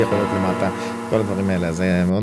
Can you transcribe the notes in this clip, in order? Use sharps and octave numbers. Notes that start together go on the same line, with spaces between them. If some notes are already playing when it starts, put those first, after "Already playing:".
Already playing: G2 A#2
F#2
G2
A#2